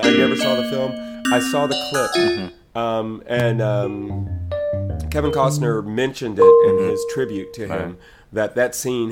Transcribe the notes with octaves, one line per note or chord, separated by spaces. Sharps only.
A#3 C4 D4 G4 A#4
A#3 D#5 C#7 F#7
C4 D6 F#6 G6 F7
C#5 D5 F#5
G#5 D#6 E6 F#6 G#6
F4 E5 F#5
B2
F#4
G2
F2
D5
G2
D#2
A#4
D3
A#4 C6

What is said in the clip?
I never saw the film. I saw the clip, Mm-hmm. um, and um, Kevin Costner mentioned it in Mm-hmm. his tribute to him that that scene